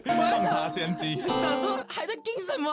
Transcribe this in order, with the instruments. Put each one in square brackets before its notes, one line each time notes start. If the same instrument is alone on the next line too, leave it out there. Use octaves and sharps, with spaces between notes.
[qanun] A#3 D#4 F4 [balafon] F5
[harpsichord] B3 D4 A4 [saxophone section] C4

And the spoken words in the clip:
洞察先机，想说还在跟什么？